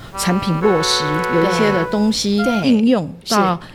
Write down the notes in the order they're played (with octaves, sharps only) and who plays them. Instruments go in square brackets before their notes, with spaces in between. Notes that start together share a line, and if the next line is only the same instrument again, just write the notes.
[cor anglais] G3
[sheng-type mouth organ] F#4 A4 C#5 [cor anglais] B4
[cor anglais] F5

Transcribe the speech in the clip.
产品落实，有一些的东西应用到